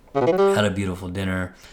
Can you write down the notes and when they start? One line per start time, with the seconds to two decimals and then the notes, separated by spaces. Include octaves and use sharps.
0.15 C#3
0.21 B2
0.26 E3
0.32 F#3
0.38 G3